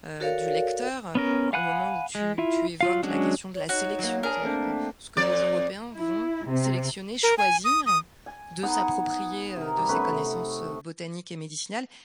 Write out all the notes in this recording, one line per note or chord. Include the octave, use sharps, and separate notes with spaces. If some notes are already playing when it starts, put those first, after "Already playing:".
F#4 A4 A#4 C#5 D5 F5
B3 C#4 A#4
F5 F#5 G#5 B5 F#6
G#3
E4 F4 E5
F#3 F4 F5
F#3 G#3 C#4 D4 F#4
C#5
D#4 F#4 C#5
F#3 A#3
D4 G#4 A#4
A3 A#3 C4 D4
F2 D5
E4
C3
A#4
G#5
D#6
D#6
G#5
B3 D#4 G#4 F#5
C3 A#4
G3
A3 B3 C#4 B4
C3